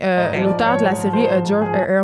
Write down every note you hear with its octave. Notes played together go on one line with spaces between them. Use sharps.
G#2 D#5
F3
D5
G#2
F3 C#5
G#2
F3
G#2 C5
F3
G#2
F3 G#4